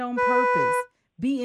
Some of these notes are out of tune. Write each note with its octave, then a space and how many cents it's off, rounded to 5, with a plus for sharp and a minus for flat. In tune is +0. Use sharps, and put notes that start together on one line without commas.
B4 +5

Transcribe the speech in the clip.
on purpose. be